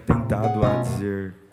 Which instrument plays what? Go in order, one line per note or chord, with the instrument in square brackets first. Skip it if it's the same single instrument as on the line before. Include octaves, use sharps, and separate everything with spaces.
[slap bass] A2 C3
[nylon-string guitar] G#4 F#5
[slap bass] B2 A3 B3 [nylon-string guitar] C#4 F4 D#5
[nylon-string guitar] D#2